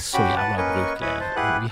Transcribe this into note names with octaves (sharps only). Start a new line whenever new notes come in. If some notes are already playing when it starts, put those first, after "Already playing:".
C#4 F#4 G4 G5 B5
B4 F#5 A5
A#3 C#4 B4 D#5 G#5 C#6
E4 B4 C#5 D#5 G#5 B5
C5 A5
E4 G4 G#4 B4 F#5 F#6